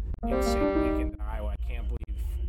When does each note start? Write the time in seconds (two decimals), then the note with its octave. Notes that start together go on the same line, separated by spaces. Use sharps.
0.23 A#3
0.31 G3 C4
0.46 A#3
0.61 D4
0.75 D#4